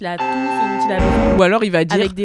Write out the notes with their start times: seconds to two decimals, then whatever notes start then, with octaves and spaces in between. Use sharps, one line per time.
0.20 C3 A5
0.99 F#1 D#3 A3 A#3 C4 C#5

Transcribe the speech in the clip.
il a tout ce dont il a besoin Ou alors il va dire avec des